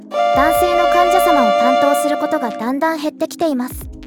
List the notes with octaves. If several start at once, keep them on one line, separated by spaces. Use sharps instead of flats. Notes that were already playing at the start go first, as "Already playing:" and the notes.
D5 F5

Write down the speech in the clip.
男性の患者様を担当することがだんだん減ってきています。